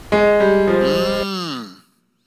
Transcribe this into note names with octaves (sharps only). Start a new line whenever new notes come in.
G#3
G3
F3